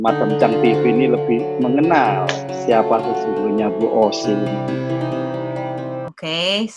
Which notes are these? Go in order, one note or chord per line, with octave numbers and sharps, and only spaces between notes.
D3 D#4
D3
F4
D3
F#4
F3 F4
F3
D3
F#3
C#3
F#3
C#3
F#3
F#3
A3 F4
A3
F4 F#4
A3
C4
E3
E3
G3
C3
G3
C3 E4
E3
D#4
C3
G3
G3
C4